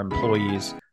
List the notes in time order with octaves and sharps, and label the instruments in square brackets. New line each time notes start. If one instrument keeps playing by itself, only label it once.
[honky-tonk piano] C#3 E3 G#3 B3 E4 [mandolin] B5
[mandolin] C6
B5
G#5
G5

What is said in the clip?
employees